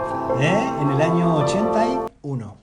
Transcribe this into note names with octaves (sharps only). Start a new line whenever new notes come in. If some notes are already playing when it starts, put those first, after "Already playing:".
Already playing: E3 A3 C5
C3
A3 C5
C3
A3
F3
E4
F3
A3 D5
F3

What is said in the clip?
Claro. ¿Eh? En el año 81.